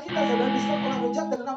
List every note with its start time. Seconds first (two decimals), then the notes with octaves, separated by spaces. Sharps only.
0.09 C#2 E3 G#3 E4 G#5